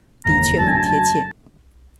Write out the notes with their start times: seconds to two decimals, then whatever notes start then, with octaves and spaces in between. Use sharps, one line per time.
0.25 F1 D#2 C#3 E3 G#3 A#5
0.58 F#2 C#3 F#3 A3 D4 A5
0.67 G#5
0.77 A5